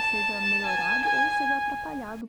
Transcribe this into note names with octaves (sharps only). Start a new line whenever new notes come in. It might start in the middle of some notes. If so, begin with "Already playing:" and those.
Already playing: A5
G#5
G#5